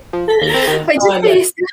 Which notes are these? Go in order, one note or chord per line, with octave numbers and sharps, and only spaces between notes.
F3
B6
D#2
C4
D#3